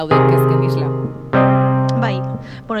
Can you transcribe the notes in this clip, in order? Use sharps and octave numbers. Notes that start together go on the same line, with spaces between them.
C3 D#3 G#4
C3 G3 C4 D#5